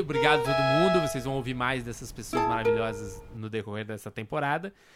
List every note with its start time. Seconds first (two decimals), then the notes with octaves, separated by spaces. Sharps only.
0.13 A#4
0.47 E5 G#5
2.33 E4 G#4 A5
2.65 A#4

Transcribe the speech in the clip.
Obrigado a todo mundo. Vocês vão ouvir mais dessas pessoas maravilhosas no decorrer dessa temporada.